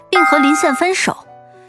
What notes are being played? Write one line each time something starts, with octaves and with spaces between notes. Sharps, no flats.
G5 D#6 F6 G6 C7